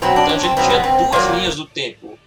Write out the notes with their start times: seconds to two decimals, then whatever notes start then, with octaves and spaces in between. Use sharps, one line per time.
0.02 B2 F#3 C4
0.16 D4
0.29 C#4
0.43 C4
0.57 B2 F#3 C4
0.70 B3
0.83 C4
1.12 A#2 F#3 A#3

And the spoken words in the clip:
Então a gente tinha duas linhas do tempo.